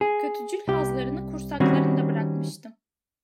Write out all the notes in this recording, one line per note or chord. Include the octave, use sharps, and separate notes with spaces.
G#4
C2 G4
D#3 G3 C4 C#4 F#4